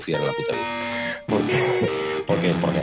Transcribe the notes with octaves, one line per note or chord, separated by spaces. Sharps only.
A#4 A#5
D5 A#5
A2 D4
F#4
G4 A#4
F2 E3